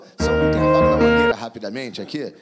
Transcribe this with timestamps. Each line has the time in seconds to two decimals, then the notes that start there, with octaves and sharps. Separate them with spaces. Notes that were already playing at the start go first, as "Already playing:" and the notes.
0.20 D#2 A#4
0.41 D#3
0.60 D#3 C5
0.81 D#2
1.01 A#3 A#4